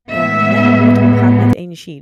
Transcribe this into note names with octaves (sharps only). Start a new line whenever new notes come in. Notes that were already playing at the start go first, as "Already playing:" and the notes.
A2 G#3 B3 E5